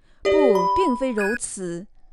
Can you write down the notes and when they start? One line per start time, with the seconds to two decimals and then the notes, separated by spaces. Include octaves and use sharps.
0.25 G4 D5
0.55 B5
1.18 F#6 G#6 D#7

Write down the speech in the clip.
不，并非如此。